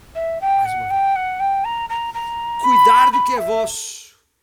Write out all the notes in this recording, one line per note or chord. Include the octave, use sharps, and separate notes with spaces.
E5
G5
F#5
G5
F#5
G5
A#5
A#5
A#5
B5
B5
E5